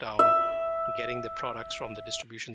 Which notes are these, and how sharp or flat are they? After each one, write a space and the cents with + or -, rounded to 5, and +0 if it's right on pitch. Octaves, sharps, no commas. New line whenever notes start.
E5 +0